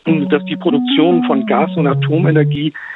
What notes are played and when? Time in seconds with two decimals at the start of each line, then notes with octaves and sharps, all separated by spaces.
0.10 F#3
0.71 B3
0.91 C#4
1.11 B3
1.32 A3
1.47 G#3
1.62 F#3
1.78 E3
1.93 C#3
2.23 D3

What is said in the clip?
dass die Produktion von Gas- und Atomenergie